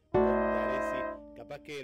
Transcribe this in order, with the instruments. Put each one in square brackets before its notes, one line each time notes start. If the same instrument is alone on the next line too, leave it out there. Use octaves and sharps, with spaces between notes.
[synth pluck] A1 A3 [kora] D4 [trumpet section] E4 C5 D#5 [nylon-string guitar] F#4